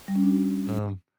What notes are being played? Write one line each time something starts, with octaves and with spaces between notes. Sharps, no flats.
G3
C#4
D4
F#4